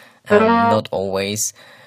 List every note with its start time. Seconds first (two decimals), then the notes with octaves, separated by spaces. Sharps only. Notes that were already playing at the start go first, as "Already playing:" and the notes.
0.32 G#3
0.39 A3
0.47 A#3